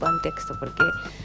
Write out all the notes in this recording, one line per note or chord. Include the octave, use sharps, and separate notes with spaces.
E6
F6